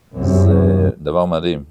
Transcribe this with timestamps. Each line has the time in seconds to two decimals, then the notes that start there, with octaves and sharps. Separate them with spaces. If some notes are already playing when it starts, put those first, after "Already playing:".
0.15 C2 F#2 C3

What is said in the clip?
זה דבר מדהים.